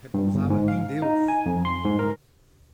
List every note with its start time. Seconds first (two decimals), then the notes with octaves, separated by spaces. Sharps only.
0.14 G2
0.34 G1
0.50 G#2
0.68 F5
1.02 D#4
1.28 G#5
1.46 F2
1.65 C6
1.85 G#2
1.99 A#4